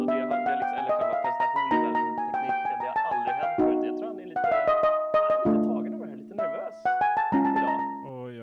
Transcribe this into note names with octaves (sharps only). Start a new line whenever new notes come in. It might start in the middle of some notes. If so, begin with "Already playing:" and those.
Already playing: B3 D4 G4
E5
F5
F#5
G5
G#5
D#5
E5
F5
A#5
A#5
B5
A#3 D#4 F#4 A#5
A#5
G#5
G5
G5
G#5
A#5
A5
G#5
G5
F5
B3 D#4 F#4
F#5
F5
E5
D#5
D#5
D#5
D#5
A3 D4 F4
E5
F#5
G#5
A5
G#3 C#4 F4 A#5
A5
A5
A#5
A#5